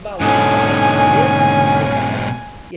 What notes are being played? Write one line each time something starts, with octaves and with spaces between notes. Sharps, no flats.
G#2 B2 D3 C#4 D#4 A4 G#5